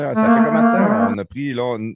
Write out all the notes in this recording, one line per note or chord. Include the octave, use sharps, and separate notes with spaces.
A3
A#3
A3
A3
A#3
G3
G#3
A3
A#3